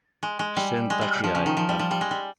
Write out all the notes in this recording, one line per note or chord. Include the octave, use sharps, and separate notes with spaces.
G#3
G#3
G3
G#3
G3
F3
C#3
D#3
F3
G3
F3
G3
G#3
G3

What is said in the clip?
sen takia, että